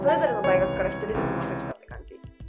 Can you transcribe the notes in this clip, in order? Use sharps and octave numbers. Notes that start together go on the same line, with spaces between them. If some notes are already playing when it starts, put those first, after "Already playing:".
Already playing: C#2 C3 E3
A5
G#5
C#2 C3 E3 C#5
C#2 C3 E3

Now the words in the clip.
それぞれの大学から一人ずつまた来たって感じ。